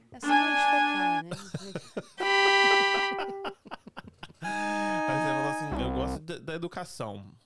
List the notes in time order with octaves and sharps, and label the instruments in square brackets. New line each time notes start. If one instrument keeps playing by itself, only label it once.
[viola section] D4 G#5
[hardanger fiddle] G4 B5
[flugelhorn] D#4 [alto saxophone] G#5
[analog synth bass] C2